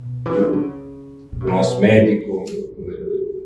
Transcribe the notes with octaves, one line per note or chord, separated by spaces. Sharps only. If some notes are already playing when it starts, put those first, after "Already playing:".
Already playing: B2
E3
D3
C#3
B2
A2
B2